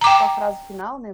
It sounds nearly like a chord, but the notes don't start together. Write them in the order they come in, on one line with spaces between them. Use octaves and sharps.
A#5 D6 G5